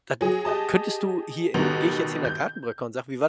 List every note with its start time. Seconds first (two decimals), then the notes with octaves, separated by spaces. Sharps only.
0.21 F#3 G#4
0.45 G4 G#4 D#5 A5
1.54 A1 B2 D#3 G3 B3 F7
2.25 G6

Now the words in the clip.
Das könntest du hier in, gehe ich jetzt hier in der Gartenbrücke und sag, wie war